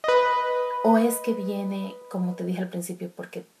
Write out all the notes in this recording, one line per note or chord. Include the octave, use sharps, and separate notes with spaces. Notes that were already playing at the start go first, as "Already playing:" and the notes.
B4 D#5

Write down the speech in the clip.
O es que viene, como te dije al principio, porque,